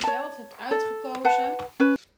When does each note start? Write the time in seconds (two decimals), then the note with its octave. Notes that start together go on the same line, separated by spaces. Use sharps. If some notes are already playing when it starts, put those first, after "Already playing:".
0.04 C#5 A5
0.71 A4
1.25 B4 F#5 A5
1.80 C#4 B4